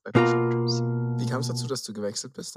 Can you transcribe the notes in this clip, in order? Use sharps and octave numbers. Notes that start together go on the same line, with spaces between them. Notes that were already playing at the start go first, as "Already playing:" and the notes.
B2 A#3 F4 D5 A#5